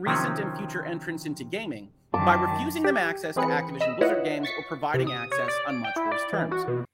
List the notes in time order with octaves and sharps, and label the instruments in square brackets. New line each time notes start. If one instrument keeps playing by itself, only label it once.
[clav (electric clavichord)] C3 D#3 F3 F#3 C4 C#4
[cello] F#2 D#3 [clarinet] A5 [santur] D6
[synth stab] G4
E3 C4 G#4 B4 B5 C#7
D#5 B5 E6
E4 F4 B4 C#5 D#5 F#5
C#6 A6 B6 C#7
[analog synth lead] C3
D#6
C#5
D5
D7
G5
E4
D5
E3
F#4
B2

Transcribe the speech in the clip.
recent and future entrants into gaming by refusing them access to Activision Blizzard games or providing access on much worse terms.